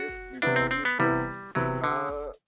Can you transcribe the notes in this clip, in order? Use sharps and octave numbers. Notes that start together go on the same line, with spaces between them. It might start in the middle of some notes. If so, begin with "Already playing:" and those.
Already playing: F#4
C3 E3 B3 D4 E4
C4
C4
B3
C3 E3 G3 B3 E4
C3 E3 F#3 B3 E4
D3